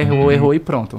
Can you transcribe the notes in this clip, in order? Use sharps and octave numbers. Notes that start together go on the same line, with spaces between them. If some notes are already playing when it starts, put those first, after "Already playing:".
G#2
C#3
E2
A#2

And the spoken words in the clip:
errou, errou e pronto.